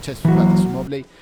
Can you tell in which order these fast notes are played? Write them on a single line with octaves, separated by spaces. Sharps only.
E3 F#4 F#3 A#3